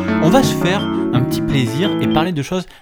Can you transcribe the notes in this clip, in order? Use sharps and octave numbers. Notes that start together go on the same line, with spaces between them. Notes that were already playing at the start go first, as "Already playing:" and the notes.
Already playing: F#2 D#4 E4
A3
F#3 C#4
D#3
F#2
A3 E4
F#3
D#3
A2
A2
A3
E3 E4
A2
E4